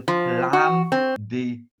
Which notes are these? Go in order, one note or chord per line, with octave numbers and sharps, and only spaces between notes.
F3
F#4
C4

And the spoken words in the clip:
Plandemie.